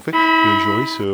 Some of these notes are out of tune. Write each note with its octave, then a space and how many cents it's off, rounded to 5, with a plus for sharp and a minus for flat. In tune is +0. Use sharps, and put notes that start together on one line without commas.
E4 -40 B5 +0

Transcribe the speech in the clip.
fait. Puis avec Joris, euh,